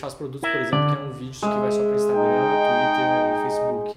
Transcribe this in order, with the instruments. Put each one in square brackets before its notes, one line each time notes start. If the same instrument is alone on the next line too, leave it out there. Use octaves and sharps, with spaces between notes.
[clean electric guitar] E4 A#4 E5
[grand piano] D3 [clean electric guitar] D5
[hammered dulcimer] G#3 E5
[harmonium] D#4 [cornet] G5